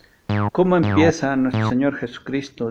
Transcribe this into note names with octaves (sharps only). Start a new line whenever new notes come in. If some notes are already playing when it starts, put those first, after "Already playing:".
G#2
G#2
G2
A2